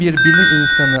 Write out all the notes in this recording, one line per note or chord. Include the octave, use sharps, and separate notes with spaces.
G6
A#6
F#6
A#6